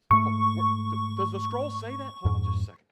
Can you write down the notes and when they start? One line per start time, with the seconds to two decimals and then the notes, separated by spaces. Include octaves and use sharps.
0.11 G#2 A3 C#6
2.25 F2 G#2